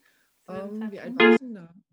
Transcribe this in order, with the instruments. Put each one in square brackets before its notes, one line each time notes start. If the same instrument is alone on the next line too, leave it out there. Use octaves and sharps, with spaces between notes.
[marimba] A#3 A4 [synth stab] F4 G#4